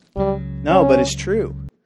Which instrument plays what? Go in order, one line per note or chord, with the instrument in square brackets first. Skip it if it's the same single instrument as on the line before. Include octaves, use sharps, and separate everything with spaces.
[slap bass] C#2 C#3 F#3 [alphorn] G3
[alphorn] C#4